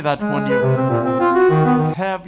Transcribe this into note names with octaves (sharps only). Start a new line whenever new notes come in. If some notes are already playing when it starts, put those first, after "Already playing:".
G#3
G#3
B4
C3
C4
A#2
C4
F4
F#4
D#3
B3
D#3